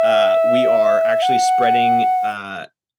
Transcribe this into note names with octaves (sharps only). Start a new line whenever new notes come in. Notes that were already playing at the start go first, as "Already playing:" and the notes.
Already playing: E5
F#5